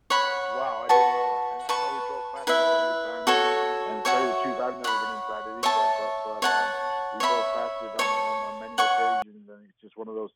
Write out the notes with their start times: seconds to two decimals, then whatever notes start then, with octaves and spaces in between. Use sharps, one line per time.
0.10 C#5 F#5 B5
0.89 F#4 B4 A5 C#6
1.69 B4 A5 C#6
2.47 E4 B4 E5
3.27 F#4 A4 C#5
4.05 F#4 C#5 E5 C#6
4.84 C#5 F#5 B5
5.63 C#5 E5 A5
6.42 C#5 F#5 A5
7.20 C#5 E5 B5
7.99 C#5 A5 C#6
8.78 C#5 F#5 C#6